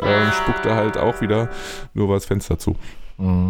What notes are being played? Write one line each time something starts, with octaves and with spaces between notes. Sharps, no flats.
F#3 G3 E4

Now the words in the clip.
ähm, spuckt er halt auch wieder, nur war das Fenster zu.